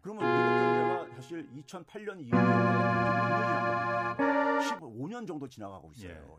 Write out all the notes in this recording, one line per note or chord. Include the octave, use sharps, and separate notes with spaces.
B2 F4 G#4
A#2 F#3 B3 F4 D5 G#5
C#4 D4 A#4 D5